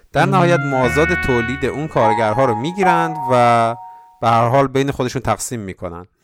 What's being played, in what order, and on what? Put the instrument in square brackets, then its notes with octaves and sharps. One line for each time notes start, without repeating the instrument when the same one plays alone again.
[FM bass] C#3
[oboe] F5
[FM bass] D#2 [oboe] F#4
[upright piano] G#5 A#5
[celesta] F#5 A#5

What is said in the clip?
در نهایت مازاد تولید اون کارگرها رو می‌گیرند و به هر حال بین خودشون تقسیم می‌کنن.